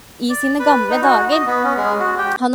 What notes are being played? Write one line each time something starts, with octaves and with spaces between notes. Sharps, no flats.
D5
B4
D#4
F#4
D#5
B3
C#4
G#3
F#4
G4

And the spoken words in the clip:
i sine gamle dager. Han